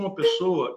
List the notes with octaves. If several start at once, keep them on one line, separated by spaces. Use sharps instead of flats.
A#4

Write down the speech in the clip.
uma pessoa